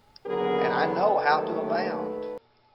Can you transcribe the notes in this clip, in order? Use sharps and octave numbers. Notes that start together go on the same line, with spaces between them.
D#2 D3 F#3 B3 G#4 A#4
A4 B4
D#2 D#3 F#3 A3
A4 B4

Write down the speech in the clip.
and I know how to abound.